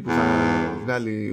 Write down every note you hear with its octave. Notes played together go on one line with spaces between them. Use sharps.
E2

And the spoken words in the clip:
που θα βγάλει